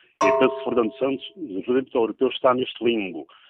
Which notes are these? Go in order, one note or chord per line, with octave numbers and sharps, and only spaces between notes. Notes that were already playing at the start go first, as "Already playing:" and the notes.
G4 G#4 E5 F5 A#5 C6